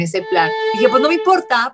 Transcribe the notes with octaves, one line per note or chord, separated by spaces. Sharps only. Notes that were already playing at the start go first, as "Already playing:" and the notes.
A4